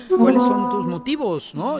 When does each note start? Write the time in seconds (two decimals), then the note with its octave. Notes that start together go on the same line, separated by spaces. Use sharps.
0.10 F#4
0.18 A#3
0.26 C4
0.34 B3